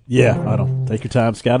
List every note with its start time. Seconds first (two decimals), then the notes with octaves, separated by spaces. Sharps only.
0.19 C#3
0.27 B2
0.35 F3
0.43 C3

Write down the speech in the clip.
Yeah, I don't. Take your time, Scott.